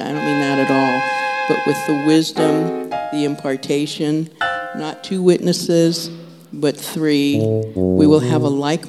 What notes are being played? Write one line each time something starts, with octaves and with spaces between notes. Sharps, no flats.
C5 G#5
C4 F#4 G#4 A4 D#5
D#5 F5 G#5
C5 F5 G5 E6 F#6 A6
A2
F#2
B2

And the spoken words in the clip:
I don't mean that at all, but with the wisdom, the impartation, not two witnesses, but three, We will have a like